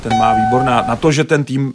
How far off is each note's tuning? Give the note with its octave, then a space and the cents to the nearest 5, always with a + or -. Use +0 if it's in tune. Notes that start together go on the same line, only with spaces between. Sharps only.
F#5 +35